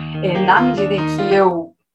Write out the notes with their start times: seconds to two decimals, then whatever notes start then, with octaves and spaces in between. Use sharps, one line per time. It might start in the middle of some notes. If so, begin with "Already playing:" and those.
Already playing: D#2
0.15 D#3
0.35 A#3 G4
0.57 D#2 F4
0.77 D#2 D4
0.97 D#3 D#4
1.18 G3 F4
1.31 G4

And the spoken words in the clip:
é, na medida em que eu